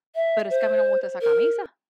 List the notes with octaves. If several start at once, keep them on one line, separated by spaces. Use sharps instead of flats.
E5
C5
A#4